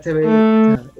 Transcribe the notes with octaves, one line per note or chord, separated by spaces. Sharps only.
A3